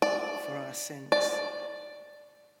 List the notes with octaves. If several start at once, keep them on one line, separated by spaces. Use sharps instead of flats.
D5
D5